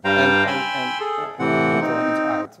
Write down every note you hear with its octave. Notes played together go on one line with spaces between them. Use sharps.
G2 G3 C5 F5 G5 A#5
G5 G#5 B5 C6 E6
G#4 A4
A2 C3 E3 C4 F#5
C4 D#4